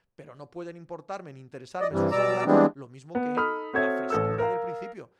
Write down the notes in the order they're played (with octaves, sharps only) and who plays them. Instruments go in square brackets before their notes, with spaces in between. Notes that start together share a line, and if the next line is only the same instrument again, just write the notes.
[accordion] D5 D#5
G2 C3 E3 G3
B2 G3 D5 A#5 D6 E6
E3 G3 G#3 B3 C4 D4
[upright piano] B3
D#4 A4 B5 D#6 F6
C4 F#4 A4 C#5 E5 G#6
A1 A4 E6
A#4 F5